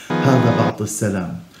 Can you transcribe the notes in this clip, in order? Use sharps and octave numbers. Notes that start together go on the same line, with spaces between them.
D#3 F3 B3 G#4